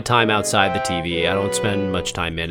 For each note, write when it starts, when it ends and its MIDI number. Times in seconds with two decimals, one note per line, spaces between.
0.17 0.51 30
0.17 0.51 40
0.17 0.51 68
0.17 0.51 69
0.17 0.51 75
0.53 1.00 72
0.53 1.00 76
0.53 1.00 79
1.12 2.10 54
1.12 2.10 59
1.12 2.10 61
1.12 2.10 68
1.12 2.10 71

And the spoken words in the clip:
time outside the TV. I don't spend much time in